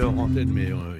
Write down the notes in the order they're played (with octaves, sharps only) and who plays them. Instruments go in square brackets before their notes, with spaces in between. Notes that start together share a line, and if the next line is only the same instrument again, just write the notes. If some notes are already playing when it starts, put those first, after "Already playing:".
[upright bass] F2 C3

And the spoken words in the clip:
hors antenne, mais euh,